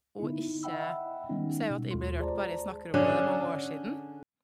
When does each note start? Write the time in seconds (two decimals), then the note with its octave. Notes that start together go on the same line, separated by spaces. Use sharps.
0.20 D3 B3 D#4 E4
0.63 D#5 E5 F#5 G5 B5 E6
1.29 D#3 G3 G#3 B3 C#4 D#4
1.70 B2
1.91 D#2 G#3 F4 A4 C6
2.20 G#4 C5 D5 A5 A#5
2.94 D3 C#4 D4 G#4